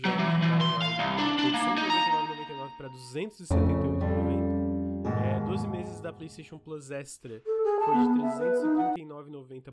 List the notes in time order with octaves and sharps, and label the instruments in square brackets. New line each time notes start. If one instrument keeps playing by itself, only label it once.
[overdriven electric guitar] F#3
E3
E3
C6
F5
C2
D4
D4
A#3
D#4
A#5
[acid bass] F2 [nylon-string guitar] C#3 A3 [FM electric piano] C#4
[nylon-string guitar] G3 F4 A4
[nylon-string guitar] D#2 G#2 B2 [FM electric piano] G#4
[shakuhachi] A4
G#4
A5
B3
B3
E5
B4
D#4
F#5